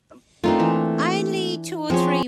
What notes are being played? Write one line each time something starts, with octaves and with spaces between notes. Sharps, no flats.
A3 A#3 C4 D4 D#4 F4
E3
F3 B3 C4 G#4 C#5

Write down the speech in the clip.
them. Only two or three